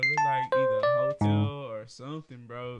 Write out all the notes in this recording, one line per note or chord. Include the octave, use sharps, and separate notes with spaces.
C7
A5
C5
D5
G#2